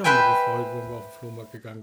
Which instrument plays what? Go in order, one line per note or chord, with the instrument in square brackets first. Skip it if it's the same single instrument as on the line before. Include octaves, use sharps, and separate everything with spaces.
[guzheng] B4 C5 E5 G5 G#5